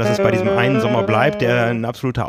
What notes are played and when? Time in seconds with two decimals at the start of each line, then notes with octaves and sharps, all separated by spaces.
0.04 G#3
0.18 G3
0.32 F#3
0.45 G3
0.74 A3
0.85 G#3
0.96 G3
1.07 G#3
1.43 F#3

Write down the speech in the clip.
dass es bei diesem einen Sommer bleibt, der ein absoluter